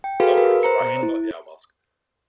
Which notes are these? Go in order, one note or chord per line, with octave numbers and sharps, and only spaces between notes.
G5
F#4 G#4 A4 B4 F5
A#4 B4
C5 A#5 C#7
E4